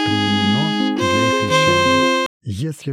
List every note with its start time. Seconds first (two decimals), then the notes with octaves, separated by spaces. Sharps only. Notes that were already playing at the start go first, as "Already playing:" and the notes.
Already playing: D#4 G#4
0.10 C4
0.28 G#3
0.45 G#3
0.62 D#4
0.80 C4
0.98 F4 C5
1.15 C4
1.33 G#4
1.50 D#3 C5
1.68 F4
1.85 C4
2.02 F4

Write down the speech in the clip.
применено для их решения. Если